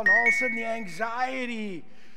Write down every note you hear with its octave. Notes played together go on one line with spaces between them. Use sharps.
A#6
B6
C#7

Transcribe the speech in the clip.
And all of a sudden, the anxiety